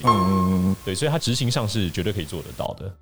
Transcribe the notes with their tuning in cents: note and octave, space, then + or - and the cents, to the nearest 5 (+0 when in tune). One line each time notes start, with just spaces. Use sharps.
C6 +40